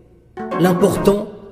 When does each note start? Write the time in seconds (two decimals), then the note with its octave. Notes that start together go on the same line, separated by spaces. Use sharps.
0.37 A3 F#4
0.51 F#3 C4 D4 F#4 C5 C#5
0.64 F3 C#4 C#5
0.80 E3 F3 G#3 A3 B3
0.96 D3 F3 G#3 D#4 C5